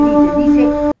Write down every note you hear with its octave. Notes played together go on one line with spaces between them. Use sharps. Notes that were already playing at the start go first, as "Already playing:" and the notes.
Already playing: D4
D4